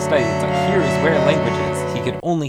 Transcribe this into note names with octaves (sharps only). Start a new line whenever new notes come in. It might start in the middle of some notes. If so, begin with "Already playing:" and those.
Already playing: F#2 D3 F#3 A3
E5
F5
E5
D#5
C#5
B4